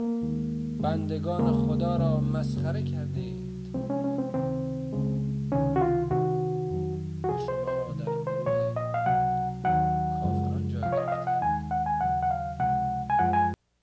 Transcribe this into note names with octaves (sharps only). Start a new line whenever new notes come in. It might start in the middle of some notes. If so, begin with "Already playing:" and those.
Already playing: A#3
D#2 D#3 G#3
F#2 D#3 G#3
D#2 C#3 G#3 A#3
C#2 C#3 G#3
F#2 C#3 F#3
C#2 C3 F#3
C2 C3 F3 G#3 C4
C#4
C#4
C4
C#2 C3 D#3 C4
C#2 C#3 G#3
C#2 C3 D#3 C#4
F#4
F4
C2 C3 D#3 F#4
F2 D#3 F#3
F#4
C#2 C3 F3 G#4
C5
C5
C2 C3 D#3 G#3
A#4
C5
C2 A#2 F3 C#5
D#5
F5
C#2 C3 F#3 F#5
D#2 D#3 F#3 F#5
F#2 C#3 F3 G#3
C2 C3 F3 F5
C#5
D#5
F5
D#5
F#5
D#2 D#3 G#3 G#5
F#5
G#5
D#2 C#3 F#3 F#5
F#5
F5
C#2 C3 F3 G#3 F#5
G#5
F#2 F3 G#3 F#5
G#5